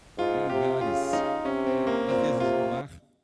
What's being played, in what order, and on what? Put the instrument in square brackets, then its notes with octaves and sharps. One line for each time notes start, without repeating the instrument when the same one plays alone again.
[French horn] G#2 [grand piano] F4
[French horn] C3 [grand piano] G4
[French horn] C#3 [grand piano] F4
[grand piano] D#4
[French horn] C3 [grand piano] C#4
[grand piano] C4
A#3
[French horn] A#2 [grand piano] C4
[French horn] C3 [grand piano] F4